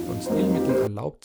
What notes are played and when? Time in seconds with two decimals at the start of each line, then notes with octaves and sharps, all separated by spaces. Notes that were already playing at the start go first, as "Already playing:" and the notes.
Already playing: F2 F3 D#4
0.26 C5
0.30 F2 F3 D#4 A#4
0.54 G4
0.69 C5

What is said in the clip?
von Stilmitteln erlaubt